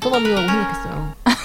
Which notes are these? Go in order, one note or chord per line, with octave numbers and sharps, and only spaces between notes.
A4
A#4
B4
A#4
C#4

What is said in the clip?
떠나는다고 생각했어요.